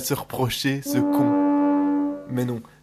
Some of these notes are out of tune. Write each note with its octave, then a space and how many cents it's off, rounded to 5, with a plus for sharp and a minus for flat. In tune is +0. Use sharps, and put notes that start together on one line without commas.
D4 -30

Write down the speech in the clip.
se reprocher, ce con. Mais non,